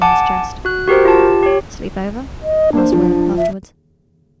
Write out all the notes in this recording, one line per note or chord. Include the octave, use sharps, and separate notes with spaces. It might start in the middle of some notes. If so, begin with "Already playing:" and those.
F#5 G#5 A5 D6
F#4 F#6
F#4 G4 A#4 C5
F4 G4 A5
G4 C#5
D#5
A#3 D4 C5
F3
E5